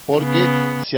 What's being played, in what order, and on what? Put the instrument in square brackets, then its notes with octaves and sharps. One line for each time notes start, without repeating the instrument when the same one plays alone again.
[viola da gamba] C#3 B3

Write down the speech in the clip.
porque se